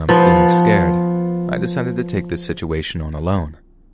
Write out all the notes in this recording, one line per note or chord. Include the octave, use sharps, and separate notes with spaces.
F3 B3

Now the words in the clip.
I'm feeling scared, I decided to take this situation on alone.